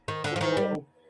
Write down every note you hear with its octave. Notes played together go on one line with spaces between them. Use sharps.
D#3
D3
F3
D#3
G3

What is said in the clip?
como